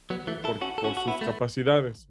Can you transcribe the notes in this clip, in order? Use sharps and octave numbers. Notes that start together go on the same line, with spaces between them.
F#3 B3
E3 A3
E4 A4
C#4 F#4
A4
C#4 F#4
F#4
B3 E4
A3